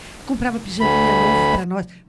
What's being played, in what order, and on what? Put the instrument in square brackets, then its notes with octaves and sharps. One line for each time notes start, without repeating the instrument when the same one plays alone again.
[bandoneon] D2 B5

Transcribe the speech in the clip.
Comprava pijaminha novo para nós,